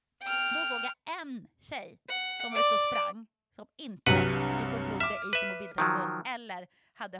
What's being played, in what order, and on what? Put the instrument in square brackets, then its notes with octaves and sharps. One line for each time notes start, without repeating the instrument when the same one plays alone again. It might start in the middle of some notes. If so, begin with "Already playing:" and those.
[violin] G5 F6
[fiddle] F#5
D5 D6
[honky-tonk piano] C2 G2 F#3 [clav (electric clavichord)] B4 F#5
[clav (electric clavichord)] E5 [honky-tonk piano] D6 F6
[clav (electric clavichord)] B4 E5
D#3 F3 F#3